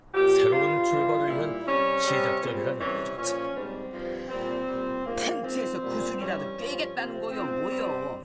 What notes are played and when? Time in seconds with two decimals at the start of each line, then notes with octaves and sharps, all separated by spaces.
0.14 A#2 F3 G4
0.52 G2 G3 F4
0.90 G2 E3 G3
1.27 A#2 G3 E4
1.65 C3 G3 C#4
2.03 C3 G3
2.41 A#2 G3 C4
2.79 C3 E3 G3 C#4
3.17 A#2 F3 C#4
3.54 G#2 G3 C4
3.92 G2 F3
4.30 A#2 G3 C4
4.68 A#2 G3
5.05 G#2 F3 A#3
5.43 G#2 F3 C4
5.81 A#2 G3
6.19 G2 E3 G3 C#4
6.57 G2 F3
6.94 C3 F3 C4
7.32 G#2 F3 C4
7.70 G2 G3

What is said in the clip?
새로운 출발을 위한 시작점이라는 거죠. 텐트에서 구슬이라도 꿰겠다는 거요, 뭐요?